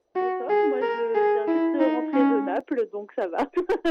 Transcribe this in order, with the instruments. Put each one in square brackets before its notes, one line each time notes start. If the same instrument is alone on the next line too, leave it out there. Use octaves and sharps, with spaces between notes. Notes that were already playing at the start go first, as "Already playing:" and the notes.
[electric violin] F#4
G#4
A#4
G#4
E4
D#4
C#4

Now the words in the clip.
au top. Moi, je viens juste de rentrer de Naples, donc ça va.